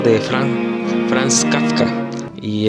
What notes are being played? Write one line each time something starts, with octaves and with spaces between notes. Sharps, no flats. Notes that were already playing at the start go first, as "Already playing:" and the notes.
Already playing: D#3 G3 C4
F3 G#3 A#3
F3 G#3 A#3
D#3 G3
C#3 F3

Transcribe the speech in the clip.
de Franz Kafka. Y